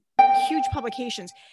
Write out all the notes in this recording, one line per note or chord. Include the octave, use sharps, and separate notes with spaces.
G5